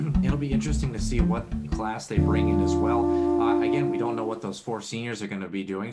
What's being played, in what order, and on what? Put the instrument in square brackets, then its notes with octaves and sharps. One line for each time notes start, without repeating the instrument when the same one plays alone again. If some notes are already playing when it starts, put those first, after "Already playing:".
[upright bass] F#3
D#4
A3
B1
E3
D1
F3
F3
D2
E4
[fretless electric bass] E2 D3 F#3 [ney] D4 [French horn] F4